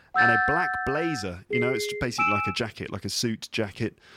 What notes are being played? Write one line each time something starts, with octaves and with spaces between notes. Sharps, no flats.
F#5 E6 G6 A6
G#4 C7
G#5 E6 D7 E7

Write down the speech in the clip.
and a black blazer. You know, it's basically like a jacket, like a suit jacket,